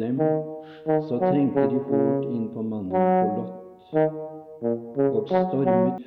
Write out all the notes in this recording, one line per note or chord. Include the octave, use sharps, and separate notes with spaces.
D#3
D#3
F#3
C#3
C#3
F#3
D#3
A#2
C#3
F#3
F#3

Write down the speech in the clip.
dem. Så trengte de hårdt inn på mannen på Lott og stormet